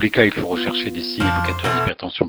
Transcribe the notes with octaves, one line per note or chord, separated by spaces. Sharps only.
D#4
B3 F4
F2 F3 D4 D6
C5
B2 E3 A3 C6 G#6 A#6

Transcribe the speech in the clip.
les cas, il faut rechercher des signes évocateurs d'hypertension